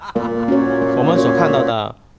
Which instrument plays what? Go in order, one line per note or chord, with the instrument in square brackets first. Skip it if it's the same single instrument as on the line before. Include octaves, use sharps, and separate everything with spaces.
[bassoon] A#2 [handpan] A#3
[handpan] C#4 F#4 C#5
A#3
C#4 F#4 C#5
A#3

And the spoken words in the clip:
我们所看到的